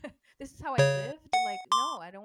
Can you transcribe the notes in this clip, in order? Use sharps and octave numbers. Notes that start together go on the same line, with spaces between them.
C#3 C#5
F#5
C6 D6